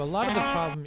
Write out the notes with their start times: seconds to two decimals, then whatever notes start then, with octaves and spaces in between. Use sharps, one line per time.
0.23 G3
0.29 G#3
0.35 A#3
0.41 C#4